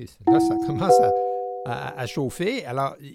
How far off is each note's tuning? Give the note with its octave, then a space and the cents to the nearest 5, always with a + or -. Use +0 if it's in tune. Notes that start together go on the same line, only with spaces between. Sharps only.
E4 +15 F#5 +0
G4 +0 B4 +5 F#5 -30